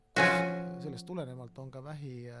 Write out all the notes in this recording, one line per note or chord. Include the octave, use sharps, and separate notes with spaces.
F3 C#4 F#4